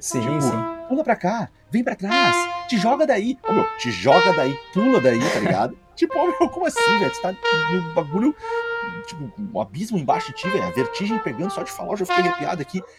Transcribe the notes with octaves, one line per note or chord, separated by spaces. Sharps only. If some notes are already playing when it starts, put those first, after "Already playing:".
E4
F4
F4
A4
A#4
C5
C5
A#4
A#4
A4
A#4
A4
C5
A#4
A4
G4
F4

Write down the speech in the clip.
Sim, tipo, sim. Pula pra cá, vem pra trás, te joga daí. Ô meu, te joga daí, pula daí, tá ligado? tipo, meu, como assim, velho? Você tá no bagulho tipo, um abismo embaixo de ti. A vertigem pegando, só de falar, eu já fiquei arrepiado aqui.